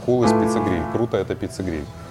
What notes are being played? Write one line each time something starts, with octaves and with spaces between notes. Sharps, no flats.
A2 A3 F4 B4 G#5 D6